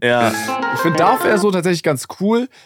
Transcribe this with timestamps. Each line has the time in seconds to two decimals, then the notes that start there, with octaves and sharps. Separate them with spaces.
0.21 A2
0.34 G#5
0.48 C4
0.63 A#4
0.79 C5
0.95 D#3
1.06 A4
1.21 F4